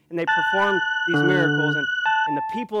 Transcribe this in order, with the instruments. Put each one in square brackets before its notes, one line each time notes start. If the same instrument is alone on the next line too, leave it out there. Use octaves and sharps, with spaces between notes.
[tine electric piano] A5 A6 [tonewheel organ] F#6
[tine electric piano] D3
A5